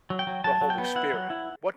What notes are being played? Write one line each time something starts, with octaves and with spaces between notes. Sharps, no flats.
F#3
G5
F#3
F#3 A5
F#3
G5
B3
G5
E4 F#5
F#3
E4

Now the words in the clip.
the Holy Spirit. What